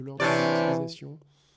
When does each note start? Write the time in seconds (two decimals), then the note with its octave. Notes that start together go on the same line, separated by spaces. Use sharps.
0.20 C3 E3 C#4 D4 D5